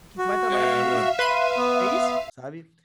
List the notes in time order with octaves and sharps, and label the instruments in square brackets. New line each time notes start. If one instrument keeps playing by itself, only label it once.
[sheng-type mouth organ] F#4
[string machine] E5 F5
[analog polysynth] B4 C6 D#7
[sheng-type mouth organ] B3